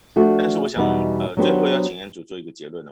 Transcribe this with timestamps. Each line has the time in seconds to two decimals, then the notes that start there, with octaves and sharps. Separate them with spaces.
0.16 F3 A3 D4 F#4
0.76 E2 B2 G3 B3 D#4
1.37 F#3 B3 D4 G4 C5